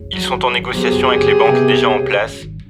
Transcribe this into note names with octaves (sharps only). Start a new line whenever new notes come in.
F#3
F#3 B3 G4 G#4 C5
C3 B3 A#4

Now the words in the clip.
Ils sont en négociation avec les banques déjà en place.